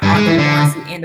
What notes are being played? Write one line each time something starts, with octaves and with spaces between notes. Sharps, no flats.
G2
G#3
E3
D3